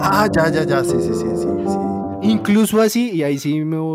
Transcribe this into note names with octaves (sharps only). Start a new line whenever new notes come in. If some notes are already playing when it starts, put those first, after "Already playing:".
Already playing: G1 D2
G2
G1
F3
F3
E2
A3
F3
G2
G3
G2
G2
A2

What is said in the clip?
Ah, ya, ya, ya, sí, sí, sí, sí, sí. Incluso así, y ahí sí me